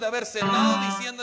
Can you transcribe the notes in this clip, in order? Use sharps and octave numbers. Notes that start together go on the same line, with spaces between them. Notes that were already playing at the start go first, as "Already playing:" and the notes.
G3
A3
G3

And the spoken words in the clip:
de haber cenado diciendo